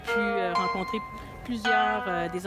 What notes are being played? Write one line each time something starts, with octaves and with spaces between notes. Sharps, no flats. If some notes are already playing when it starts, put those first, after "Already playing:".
A#3
C6
B3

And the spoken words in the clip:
pu rencontrer plusieurs euh, des